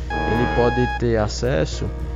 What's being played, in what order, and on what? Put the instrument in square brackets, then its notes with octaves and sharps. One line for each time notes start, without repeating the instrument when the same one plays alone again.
[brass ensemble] D#2 A2 [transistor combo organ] G#5